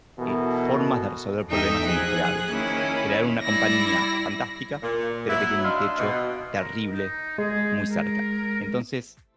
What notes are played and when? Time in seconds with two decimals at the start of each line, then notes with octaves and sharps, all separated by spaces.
0.18 B2 E3 B3 F#4 A4 A#4
1.48 E2 D#4 A4 E5 G5
1.84 F3 G#4 F#6
2.49 D#3 A#3 C#4 E4
3.40 G3 E4 D5 A#6
4.83 A#2
5.29 F#3 E4
5.63 D4 D#4 E5 F5 C6
5.98 B2
6.57 A#4
6.91 D#4
7.38 G#3 G#4
7.91 A#4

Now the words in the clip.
eh, formas de resolver problemas inesperados. Crearon una compañía fantástica, pero que tiene un techo terrible muy cerca. Entonces,